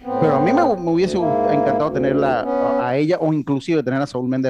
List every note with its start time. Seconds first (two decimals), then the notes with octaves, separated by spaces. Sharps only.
0.02 A2 B3 C4
0.90 D2
1.16 G#2 A#3 E4
1.78 D2
2.41 B3 C#4